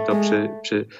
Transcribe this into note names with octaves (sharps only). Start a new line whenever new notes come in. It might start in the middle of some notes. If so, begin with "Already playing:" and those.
Already playing: A3
G#3